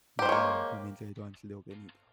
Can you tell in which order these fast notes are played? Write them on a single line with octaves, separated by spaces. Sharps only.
G4 C5 G#3 C#5 A#3